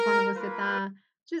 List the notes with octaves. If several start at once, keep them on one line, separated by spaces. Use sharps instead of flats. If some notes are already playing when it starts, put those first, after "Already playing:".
Already playing: A#4
A#3 F4 B4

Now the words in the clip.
Quando você está